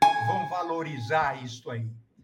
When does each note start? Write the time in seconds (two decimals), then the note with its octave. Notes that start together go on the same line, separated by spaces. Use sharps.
0.02 G#5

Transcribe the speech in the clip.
vão valorizar isso aí?